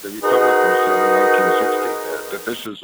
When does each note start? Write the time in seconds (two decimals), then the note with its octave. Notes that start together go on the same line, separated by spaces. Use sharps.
0.23 D#4 F#4 G#4 A#4 B4